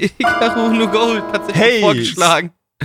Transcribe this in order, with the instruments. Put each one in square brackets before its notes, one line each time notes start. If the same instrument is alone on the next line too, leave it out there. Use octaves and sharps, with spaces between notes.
[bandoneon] A#2 G#3 E4 [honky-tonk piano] F5 D6 F#6